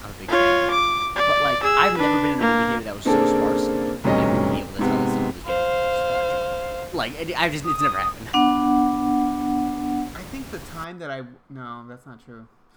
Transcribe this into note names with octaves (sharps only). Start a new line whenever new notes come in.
F4 C#5
D6
D5
G#4 E6
D4 B4
A#3
C#3 A#3 C4 D4 G#4 A4
E1 D2 G2 C3 C#4 D#5
G#2 C3 B3
C5 F5
D#6
B3 D4 F#5